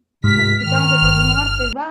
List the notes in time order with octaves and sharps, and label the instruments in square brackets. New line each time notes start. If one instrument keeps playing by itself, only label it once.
[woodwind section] C#2 C3 F6 [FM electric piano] G#2 [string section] B6
[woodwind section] D#3 [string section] F6
[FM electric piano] G1